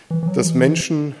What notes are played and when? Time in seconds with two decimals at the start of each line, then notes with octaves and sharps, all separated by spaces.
0.10 E3
0.23 E3
0.27 F#3
0.43 E3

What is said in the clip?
dass Menschen